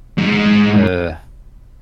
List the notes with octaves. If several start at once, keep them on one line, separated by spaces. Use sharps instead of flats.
G#2